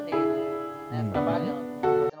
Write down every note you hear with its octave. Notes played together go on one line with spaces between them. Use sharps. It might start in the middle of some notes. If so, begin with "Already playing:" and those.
Already playing: D4
E4 G#4
B3 D4
F#4 A4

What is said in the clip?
dele, né, Uhum. trabalhando, fazendo